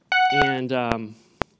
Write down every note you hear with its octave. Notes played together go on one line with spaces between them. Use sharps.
F#5
F#5